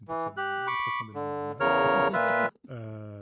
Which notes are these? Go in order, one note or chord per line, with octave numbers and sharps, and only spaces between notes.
E3
G4 F#6
B5 C#6 D6
D3
E2 C#3 A#4 C#5 F6
A#2 F4 B4 E5